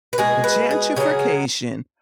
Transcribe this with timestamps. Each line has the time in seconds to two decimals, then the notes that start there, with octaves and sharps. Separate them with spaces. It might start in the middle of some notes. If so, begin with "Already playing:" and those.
0.13 B4
0.18 B2 G#3 G#4
0.44 B4
0.71 G#4
0.96 C#3 F#3 G#4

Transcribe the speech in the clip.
Gentrification